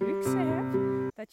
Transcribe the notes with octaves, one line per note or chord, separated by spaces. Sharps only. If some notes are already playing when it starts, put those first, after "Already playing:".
G3
C3
C3
G3